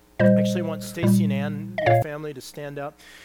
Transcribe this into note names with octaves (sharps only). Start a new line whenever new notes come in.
A#2 G3 C5 D#5
A#2 G3
D#5
A#2 C#5 F5